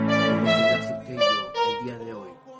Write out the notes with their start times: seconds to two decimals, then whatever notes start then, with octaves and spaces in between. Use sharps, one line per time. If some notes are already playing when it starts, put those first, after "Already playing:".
Already playing: A2 E3 A3 C#4
0.09 D5
0.47 E5
1.19 D5
1.56 A#4